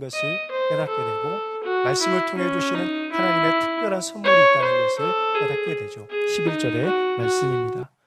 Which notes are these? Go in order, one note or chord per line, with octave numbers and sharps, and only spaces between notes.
D#5
C5
A4
F#4
E4
C#4
D#4
E4
C#5
C5
A4
G#4
G#4
D#4
F#4
F#4